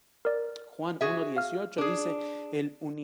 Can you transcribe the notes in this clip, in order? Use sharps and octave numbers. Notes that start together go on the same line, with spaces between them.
A#4 D5
F#4 G#4 E5
F5 F6
D4 G#4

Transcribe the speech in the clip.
Juan 1.18 dice, el,